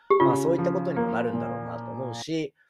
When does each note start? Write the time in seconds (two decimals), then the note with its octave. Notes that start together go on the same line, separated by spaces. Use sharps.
0.10 G4
0.20 C#3 F4
0.58 F3
0.96 A#3
1.34 A#2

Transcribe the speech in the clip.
まあそういったことにもなるんだろうなと思うし、